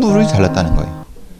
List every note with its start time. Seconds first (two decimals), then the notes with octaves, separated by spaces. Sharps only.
0.09 D#3
0.48 C4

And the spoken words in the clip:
부위를 잘랐다는 거예요.